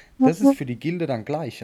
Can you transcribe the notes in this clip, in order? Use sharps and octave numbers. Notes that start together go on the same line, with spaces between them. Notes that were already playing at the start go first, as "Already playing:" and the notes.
C4
C#4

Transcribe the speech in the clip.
Das ist für die Gilde dann gleich.